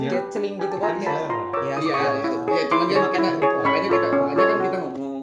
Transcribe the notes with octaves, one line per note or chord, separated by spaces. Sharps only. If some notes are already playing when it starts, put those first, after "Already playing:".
Already playing: G5 A5
G4 B4
D4
G4 B4 G#5
A5
F4 G#5 A#5
A#4 C#5 A5 B5
F4 A#5 C6
A#4 C#5 D6 E6
E4 D#6
D6
C#6 D#6
G#4 C#5
E4
G#4 C#5
E4 C6 D6
G#4 C#5
E4
G#4 C#5
C#4 B5 C#6
F4 A4 C#5
C#4
F4 A4 C#5
F#4